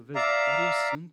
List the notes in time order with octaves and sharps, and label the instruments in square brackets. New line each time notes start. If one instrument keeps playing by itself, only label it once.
[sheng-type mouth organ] D5 E5 F5 A#5